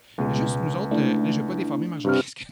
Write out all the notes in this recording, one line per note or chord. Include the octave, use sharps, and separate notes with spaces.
C#2 B2 G#3
A3 D4 E4
G2 C3 F6